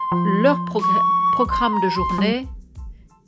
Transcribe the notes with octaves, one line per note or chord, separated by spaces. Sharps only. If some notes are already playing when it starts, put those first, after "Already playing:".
Already playing: C6
F3
C#6
C6
A#5
C6
G3